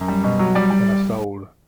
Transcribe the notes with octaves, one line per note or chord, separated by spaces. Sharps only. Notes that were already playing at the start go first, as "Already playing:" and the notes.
Already playing: F#2
G3
B2
F#3
G3 D5
G3